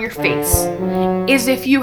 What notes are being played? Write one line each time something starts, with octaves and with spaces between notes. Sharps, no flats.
D3
F3
F#3